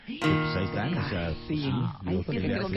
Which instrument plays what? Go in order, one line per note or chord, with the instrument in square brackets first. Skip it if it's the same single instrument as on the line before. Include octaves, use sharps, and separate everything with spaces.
[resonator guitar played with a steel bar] A#2 D#3